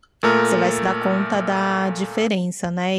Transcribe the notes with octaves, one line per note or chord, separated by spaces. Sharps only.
A#2 A3 A#4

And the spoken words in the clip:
Você vai se dar conta da diferença, né?